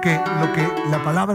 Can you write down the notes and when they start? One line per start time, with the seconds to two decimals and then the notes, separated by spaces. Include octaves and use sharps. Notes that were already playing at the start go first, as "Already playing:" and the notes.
Already playing: F#4
0.09 D4
0.26 G3
0.43 E4
0.59 A4
0.77 E4
0.93 D3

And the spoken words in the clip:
que, lo que la palabra